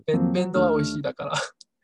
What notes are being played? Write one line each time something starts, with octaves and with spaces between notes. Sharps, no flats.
F2 F3 F#3 A#3 C4
F#3
D#2 A3 D4 F6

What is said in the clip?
弁弁当は美味しいだから。